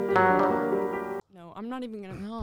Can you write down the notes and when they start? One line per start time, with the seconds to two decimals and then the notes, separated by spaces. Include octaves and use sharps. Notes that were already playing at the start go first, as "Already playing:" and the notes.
Already playing: G3 A#3
0.09 G4
0.16 F#3
0.30 D4
0.39 G3
0.43 F#3
0.50 A#3
0.72 G3
0.93 G4